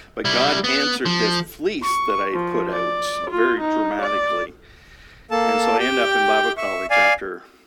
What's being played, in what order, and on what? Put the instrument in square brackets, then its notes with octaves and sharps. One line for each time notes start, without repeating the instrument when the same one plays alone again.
[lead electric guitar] G3 E4
B3
F3
[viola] C#6
F3
D5
F4
D#4
D5
[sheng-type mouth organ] A#3 A4 A5
G4 G5
E5 C#6
D5 F5 G#5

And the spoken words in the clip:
but God answered this fleece that I had put out very dramatically. And so I end up in Bible college after